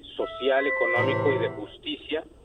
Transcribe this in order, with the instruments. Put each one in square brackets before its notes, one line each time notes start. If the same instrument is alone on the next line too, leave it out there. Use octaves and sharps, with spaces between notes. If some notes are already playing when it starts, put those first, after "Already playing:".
[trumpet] E5
[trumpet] C5 [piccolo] B6
[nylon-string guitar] A2 C3 E3
[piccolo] F#5